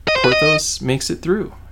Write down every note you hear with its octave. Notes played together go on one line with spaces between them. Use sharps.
D#5
C5
B4
D#5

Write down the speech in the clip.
Porthos makes it through.